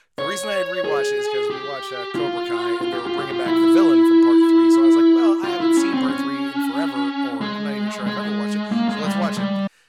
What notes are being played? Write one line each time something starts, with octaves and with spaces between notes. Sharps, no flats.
C#5
G#4
G4
F4
F4
G4
F4
G4
F4
E4
F4
E4
C#4
C4
C#4
G#3
G#3
A#3
G#3
G3
G#3
G3